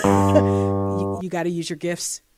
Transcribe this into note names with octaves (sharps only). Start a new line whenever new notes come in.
G2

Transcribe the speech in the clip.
you, you got to use your gifts.